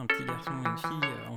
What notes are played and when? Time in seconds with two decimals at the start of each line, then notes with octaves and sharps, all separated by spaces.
0.10 C#4 A4
0.29 E3
0.47 E3
0.65 E3
0.84 E3
1.02 D3 C#5